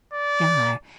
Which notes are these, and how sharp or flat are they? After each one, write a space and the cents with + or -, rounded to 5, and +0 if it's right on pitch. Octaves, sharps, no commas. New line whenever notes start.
D5 -20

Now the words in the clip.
然而，